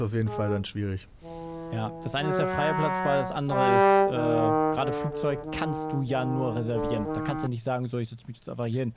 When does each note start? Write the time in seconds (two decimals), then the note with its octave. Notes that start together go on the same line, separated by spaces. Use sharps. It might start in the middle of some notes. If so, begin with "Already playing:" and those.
0.25 G#3
1.23 E3
2.20 F#3
3.49 G3
4.14 D#3
4.78 D3
5.10 D3
5.43 D#3
6.08 D#3
6.72 D3
7.05 D#3